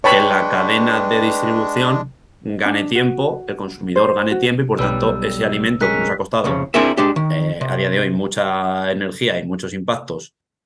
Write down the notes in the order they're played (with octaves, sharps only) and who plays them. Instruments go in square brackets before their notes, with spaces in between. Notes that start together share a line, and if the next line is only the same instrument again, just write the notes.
[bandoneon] G#3 D4 [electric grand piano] B4 G5 C#6 [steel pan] C#5 A5 B5
[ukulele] D4
F#4
C5
F#4
[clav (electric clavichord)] B1 B4 G5 [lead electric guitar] G3 [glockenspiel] E6
[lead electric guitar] G2 C#4 [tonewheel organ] G#3 A#4 [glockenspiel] F#6 B6
[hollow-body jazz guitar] C2 F2 C#3
C4 D4 E4 G#4 A#4 E5
G#3 D4 G4
D#3
C3